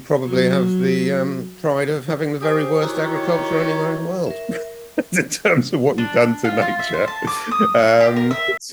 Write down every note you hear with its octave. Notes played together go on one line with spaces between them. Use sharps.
F#3
G4 C5 G#5 D#6
D#3 E4 F#4 G4 C#5 A#5
A#4 E5
D4
F4
F4
E5
C5
A5
D6
D#6
F5
G4
A#4
E5